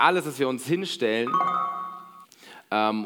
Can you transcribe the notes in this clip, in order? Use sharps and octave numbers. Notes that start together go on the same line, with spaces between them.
D#6
C#6
F#5
D#6
E6